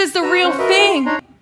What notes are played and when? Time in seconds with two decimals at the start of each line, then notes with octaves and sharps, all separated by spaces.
0.22 F#4 B4 A#5 E6
0.43 C#4 C5 F#5
0.59 F#4 A#4 B4 D#5 E5
0.78 E4 F#4 G#4 G5
0.90 C6
1.06 D4 D#4 C#5 A#5 C6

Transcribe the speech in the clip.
is the real thing.